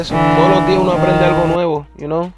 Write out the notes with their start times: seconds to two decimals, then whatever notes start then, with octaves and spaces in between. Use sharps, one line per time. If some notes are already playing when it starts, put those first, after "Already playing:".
0.11 D3 E3
0.94 D#3